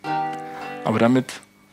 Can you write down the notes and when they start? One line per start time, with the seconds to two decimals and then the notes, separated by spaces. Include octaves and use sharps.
0.04 D#3 B3 D#4 G4
0.60 D3 G3 B3 D4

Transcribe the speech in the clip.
Aber damit